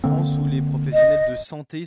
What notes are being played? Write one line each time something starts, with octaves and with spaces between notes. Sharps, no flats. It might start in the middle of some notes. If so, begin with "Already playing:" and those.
D3 A#3 C4
D#5